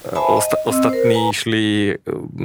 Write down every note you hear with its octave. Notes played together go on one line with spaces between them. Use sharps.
C5 E5 G#5 A5 B5
D#5
C4 D#5 E6
A#4 C5
B4 G#5 A#5